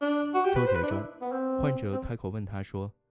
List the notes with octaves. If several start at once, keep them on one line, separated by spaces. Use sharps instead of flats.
D4
F#4
G4
B4
C5
B4
D4
E4
B3
C4
C4